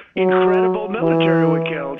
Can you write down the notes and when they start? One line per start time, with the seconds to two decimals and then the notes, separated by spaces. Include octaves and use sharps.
0.18 F#3
1.01 E3